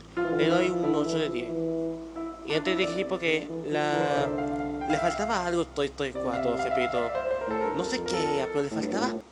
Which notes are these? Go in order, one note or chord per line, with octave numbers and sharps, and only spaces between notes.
F3 F4
E3
D3
E3
E4
D3 E4
E3
F3
E3
E4
D4
E4
D3 D5
C3
D3
E3
F3
E3 A#4
C5
D5
D3 E5
F5
F5
G5
F5
E5
F5
C3 D5
F5
E5
F5
E5
F5
D5
E5
C5
C5
A#4
A2
A4
G2 A#4
F2
F2
A#4
A4
A2
G2
A#2
A2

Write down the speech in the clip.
le doy un 8 de 10. Y antes de decir porque la. Le faltaba algo Toy Story 4, repito. No sé qué, pero le faltaba